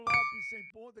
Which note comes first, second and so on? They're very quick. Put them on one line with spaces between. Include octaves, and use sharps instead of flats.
D6 D7 C#7